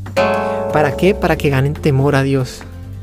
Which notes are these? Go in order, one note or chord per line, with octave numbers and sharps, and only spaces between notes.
F#3 G#3 A3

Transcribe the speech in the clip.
¿Para qué? Para que ganen temor a Dios.